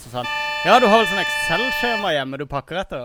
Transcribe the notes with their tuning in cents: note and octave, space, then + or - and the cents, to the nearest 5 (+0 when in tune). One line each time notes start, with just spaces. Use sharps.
D5 +25 A5 +0